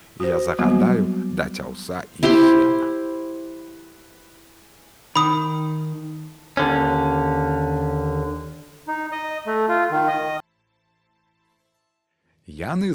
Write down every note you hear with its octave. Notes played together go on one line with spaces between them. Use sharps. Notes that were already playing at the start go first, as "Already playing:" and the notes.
F#4 C5
F#3 G3 A#3 B3 F#4
E4 G4 C5 C6
D#3 B5 D#6
D#2 D3 C#4
D#4
D#5
A3
F4
D#3
D#5